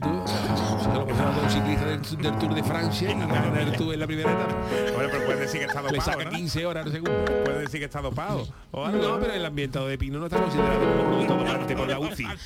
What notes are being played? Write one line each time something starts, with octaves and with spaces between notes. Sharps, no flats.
F#2
G#2
F#2 A2
G#2
G#2
F#2 A2
G#2
F#2
G#2
A2
G#2
F#2
G#2
F#2 A2
G#2 B2
F#3 A3
G#3 B3
G#3 B3
G#3 B3
G#3 B3
G#3 B3
F#3 A3
F#3 A3
A3
E3 G#3
D#3 F#3
D#3 F#3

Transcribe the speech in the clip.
Tú- eso se lo puede dar a un ciclista del, del Tour de Francia y gana el Tour en la primera etapa. Hombre, pero pueden decir que está Le dopado, saca ¿no? 15 horas al segundo. Pueden decir que está dopado. O algo, no, ¿no? pero el ambientado de pino no está considerado como producto dopante por la UCI.